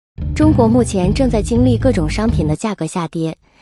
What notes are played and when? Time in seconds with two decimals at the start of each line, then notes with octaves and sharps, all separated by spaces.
0.18 F1 D2
0.42 D2 G2 B2
1.03 G#1 D2 D#3
1.55 A1 E2 A2
1.80 G#1 G2
2.29 D2 G2 D#3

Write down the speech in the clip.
中国目前正在经历各种商品的价格下跌。